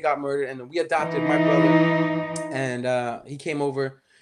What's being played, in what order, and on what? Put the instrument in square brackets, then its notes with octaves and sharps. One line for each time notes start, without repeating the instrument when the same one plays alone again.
[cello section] E3 D#4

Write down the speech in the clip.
got murdered. And we adopted my brother, and uh, he came over,